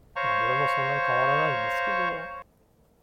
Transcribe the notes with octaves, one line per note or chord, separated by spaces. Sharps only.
C5 C#5 F5 A#5 C#6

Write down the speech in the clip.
まあ、どれもそんなに変わらないんですけど